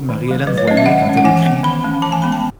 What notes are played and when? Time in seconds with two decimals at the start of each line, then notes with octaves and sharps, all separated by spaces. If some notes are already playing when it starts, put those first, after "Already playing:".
0.09 D#3
0.28 F#3 A3
0.47 F#3 B4
0.58 C#5
0.68 A3 C#4 D#5
0.77 E5
0.86 D#3 F#5
1.06 G#3 C#4
1.17 F#5
1.24 E3 G#5
1.45 B3
1.63 D#3 B5
1.84 A3 C#4
2.02 E3 A5
2.12 G#5
2.22 G#3 B3 B5
2.32 A5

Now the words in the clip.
de Marie-Hélène Voyer quand elle écrit.